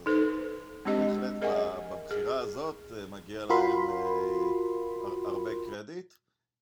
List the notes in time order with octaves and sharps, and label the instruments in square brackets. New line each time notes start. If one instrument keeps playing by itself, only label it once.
[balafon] D#4 A4 B4 C5
G#3 C4 D4 G4 C5 D#5
G#4 A#4 D#5 E5 F#5 G#5
G#4
[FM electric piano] F4 F#4 A#4 B5 C6